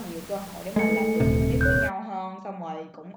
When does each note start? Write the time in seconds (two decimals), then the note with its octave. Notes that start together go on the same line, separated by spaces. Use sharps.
0.76 G#3 A3 A4 C#7
1.20 D#1 D2 C3
1.61 C#5 F#6 G6